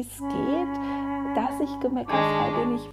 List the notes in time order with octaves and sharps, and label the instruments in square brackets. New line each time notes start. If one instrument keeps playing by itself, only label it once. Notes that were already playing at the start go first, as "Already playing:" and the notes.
[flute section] C#4 B5
[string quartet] D#3 G#3 D4 [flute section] A5 C#6 D6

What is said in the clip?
es geht, dass ich gemeckerfrei bin. Ich